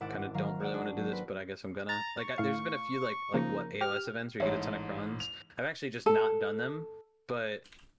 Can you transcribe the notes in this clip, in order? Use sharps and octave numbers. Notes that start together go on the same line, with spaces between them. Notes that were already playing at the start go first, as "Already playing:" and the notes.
G#1 E4 F#5 D6 A6 E7
D#3 F#3 F5 A#5
F#4 D5 F#5
C#4 D4 F#4 G#4
F#3 A#3
C4 B4
A#5 A6
C#6
A2 F5
C#3 F3 A#3 D#4
G4 F6
A1 G#2 C#5 E5
F7
A4